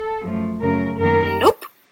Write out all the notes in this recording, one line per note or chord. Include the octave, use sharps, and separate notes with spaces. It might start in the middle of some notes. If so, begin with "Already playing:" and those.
Already playing: A4
F#2 F3 A3
F#2 C#3 A3 A#4
F#2 D#3 A#3 A#4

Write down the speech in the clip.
Nope.